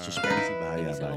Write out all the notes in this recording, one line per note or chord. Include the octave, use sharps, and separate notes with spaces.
F5
B4
D#4
E4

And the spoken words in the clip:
suspensi bahaya bisa bahaya